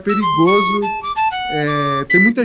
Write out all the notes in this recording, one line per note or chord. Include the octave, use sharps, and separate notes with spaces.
E6
C6
C#6
A5
D6
A5
F#5
D6
B6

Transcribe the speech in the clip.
perigoso. É, tem muita